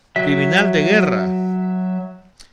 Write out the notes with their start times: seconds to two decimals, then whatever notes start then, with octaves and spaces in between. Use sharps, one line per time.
0.16 F#3 E5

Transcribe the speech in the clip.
criminal de guerra,